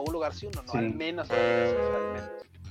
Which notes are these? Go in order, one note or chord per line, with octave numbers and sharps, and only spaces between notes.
A#2 B4 C5
G#3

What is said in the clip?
Un lugar sí, uno no. Sí. Al menos se van a ir así, o sea, al menos.